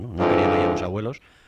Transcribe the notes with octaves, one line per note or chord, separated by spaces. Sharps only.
F2 G#2 D3 E3 F3